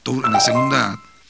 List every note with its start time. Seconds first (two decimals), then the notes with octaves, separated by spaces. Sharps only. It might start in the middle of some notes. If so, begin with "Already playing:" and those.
0.24 E6
0.34 G5
0.45 D#5
0.55 C6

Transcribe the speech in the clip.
en la segunda